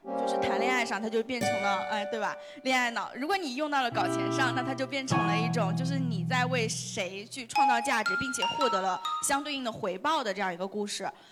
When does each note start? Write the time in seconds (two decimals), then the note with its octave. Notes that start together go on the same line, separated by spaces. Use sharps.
0.05 G3 A#3 C4 C#4 G4
1.41 D5 F#5
3.91 B2 C#4 E4 G4
5.10 B1 E3 C#5 F#5 G#5
7.55 G#5
8.06 F6
8.42 A#5
8.61 E6
9.05 D#6